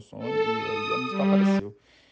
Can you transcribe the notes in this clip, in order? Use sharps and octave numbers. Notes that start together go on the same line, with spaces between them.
A4
D#6
G3